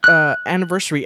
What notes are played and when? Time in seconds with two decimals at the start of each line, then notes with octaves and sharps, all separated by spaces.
0.04 F#6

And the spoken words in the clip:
uh, anniversary